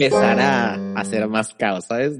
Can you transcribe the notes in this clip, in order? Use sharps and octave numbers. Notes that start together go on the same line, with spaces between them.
G2 G3 G#4 C5 D#5 G5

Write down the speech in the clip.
empezará a hacer más caos, ¿sabes?